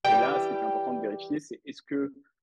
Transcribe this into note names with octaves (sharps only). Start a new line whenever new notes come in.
E3 G3 G4 G5